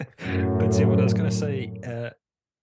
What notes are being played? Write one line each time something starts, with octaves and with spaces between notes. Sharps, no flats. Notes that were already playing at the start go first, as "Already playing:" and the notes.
F#2 A2